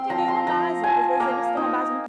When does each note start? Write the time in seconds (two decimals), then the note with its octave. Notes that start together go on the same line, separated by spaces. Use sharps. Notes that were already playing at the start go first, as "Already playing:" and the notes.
Already playing: C4 C6
0.10 F3 A#5
0.28 C6
0.47 F3 A#5
0.83 F3 G#5
1.20 A#3 A#5
1.57 D#4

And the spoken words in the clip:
tem nenhuma base. Às vezes ali você tem uma base muito